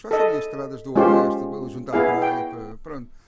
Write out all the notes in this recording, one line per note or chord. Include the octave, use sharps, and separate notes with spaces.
A4 D#5
G#3 C#4 F4 G4 C5
B3 E4 G#4 F5
G5